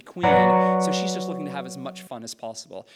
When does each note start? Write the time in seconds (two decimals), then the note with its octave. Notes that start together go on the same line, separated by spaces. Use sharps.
0.23 F#3 F#4 B4 D5